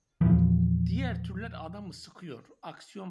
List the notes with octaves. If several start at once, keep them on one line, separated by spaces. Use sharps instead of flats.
E2 A#2 E3 F3